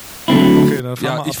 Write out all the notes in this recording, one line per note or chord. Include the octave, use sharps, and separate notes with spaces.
D3 F#3 A3 C4 E4